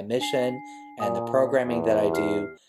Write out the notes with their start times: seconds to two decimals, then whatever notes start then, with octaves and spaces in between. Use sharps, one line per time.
0.19 D4 G#5 C7
1.00 A#2 D5 G#5 D#6
1.67 E2
2.12 G4 F6 C7